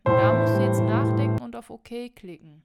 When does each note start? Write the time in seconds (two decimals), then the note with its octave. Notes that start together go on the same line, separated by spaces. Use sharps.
0.06 A2 C5
0.30 E3
0.53 G3
0.78 A2
1.01 A2